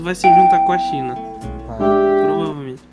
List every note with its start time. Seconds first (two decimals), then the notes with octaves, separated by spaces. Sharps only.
0.24 E4 G5
1.80 G#3 D4 G4 E5